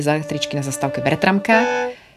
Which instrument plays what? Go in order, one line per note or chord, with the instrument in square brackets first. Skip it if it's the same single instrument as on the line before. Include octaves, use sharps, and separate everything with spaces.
[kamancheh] D4 D5
[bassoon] B3 [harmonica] F#5 G#5 A5